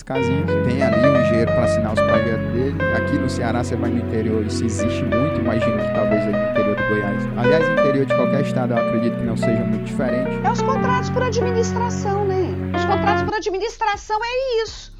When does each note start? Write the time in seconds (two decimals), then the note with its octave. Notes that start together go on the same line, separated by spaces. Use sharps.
0.15 F#2 C#3 E3 G#3 A#4
0.48 B4
0.81 E5
0.92 D#5
1.04 D5
1.15 D#5
1.47 D#5
1.64 D#5
1.97 D5
2.09 D5
2.14 C#5
2.80 F#2 C#3 F#3 B3 E4 C5
4.79 D5
5.12 D5
5.45 B2 G#3 B3 D#5
5.62 D5
5.79 D#5
5.95 D#5
6.11 E5
6.33 D#5
6.56 D5
6.78 C5
7.44 B4
7.60 C5
7.77 D5
8.10 B2 F#3 A3 D5
8.77 D5
9.43 E5
10.08 D#5
10.25 A#4
10.42 A#4
10.58 A4
10.75 F#2 C#3 F#3 G4
11.41 F#4
12.74 F4
12.90 E4
13.07 F4